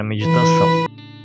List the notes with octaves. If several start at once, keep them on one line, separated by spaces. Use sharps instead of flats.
E3 B4
E3
E3